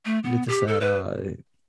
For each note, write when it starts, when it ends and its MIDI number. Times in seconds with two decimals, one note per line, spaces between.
0.05 0.19 57
0.24 0.43 59
0.48 0.66 67
0.68 0.79 69
0.81 0.97 71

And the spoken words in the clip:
lite så här